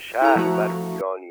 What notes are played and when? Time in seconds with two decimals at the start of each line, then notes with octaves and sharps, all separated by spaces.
0.22 E4 A4 A#5
0.36 F3 A3 F#4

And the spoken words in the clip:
شهر بر ویرانی